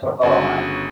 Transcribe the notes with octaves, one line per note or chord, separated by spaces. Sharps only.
G1 C#3 F#4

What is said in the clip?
pertolongan